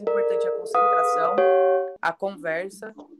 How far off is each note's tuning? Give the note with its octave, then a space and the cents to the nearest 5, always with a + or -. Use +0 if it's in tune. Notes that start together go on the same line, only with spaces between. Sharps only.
A#4 +0 D5 +20
B4 +0 F5 +35 D#6 +0
G4 -25 C#5 +0 F#5 -45